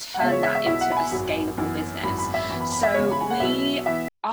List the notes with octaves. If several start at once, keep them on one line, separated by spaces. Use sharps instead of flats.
F#5
E1 E2 C#3 G#3 C#4 E5
C#5
E5
E5
B1 B2 B3 E4 E5
F#5
B5
G#5
G#1 F#2 F#3
F#2 E3 B3 E4
G#1 F#2 F#3 E4 B5
B5
E5
F#2 E3 B3 E4
B5
B5
E5
E1 E2 C#3 G#3 C#5
B5
G#5
F#5
B1 B2 F#3 B3 E4 E5
E3 B3 E4 E5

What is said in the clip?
turn that into a scalable business. So we our